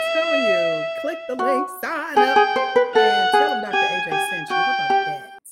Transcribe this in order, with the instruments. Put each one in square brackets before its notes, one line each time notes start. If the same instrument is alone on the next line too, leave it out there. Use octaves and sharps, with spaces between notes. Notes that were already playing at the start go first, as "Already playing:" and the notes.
Already playing: [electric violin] E5
[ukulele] F#4
[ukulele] G#4 [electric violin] G5
[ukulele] G#4
C5
B4
[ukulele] A4 [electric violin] F#5
[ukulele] G#4
[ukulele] G4 [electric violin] G#5
[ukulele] G4 [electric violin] G#5
[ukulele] F#4 [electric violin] G5
[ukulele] G4